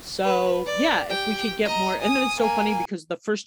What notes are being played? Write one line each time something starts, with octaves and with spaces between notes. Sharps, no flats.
B4
D5
G4 G5
D#5 A#5
G#5 D#6
A#3 G#5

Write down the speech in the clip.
So yeah, if we could get more, and then it's so funny because the first